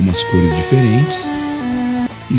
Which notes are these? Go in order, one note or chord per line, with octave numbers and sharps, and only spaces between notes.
A#4
F#4
D4
B3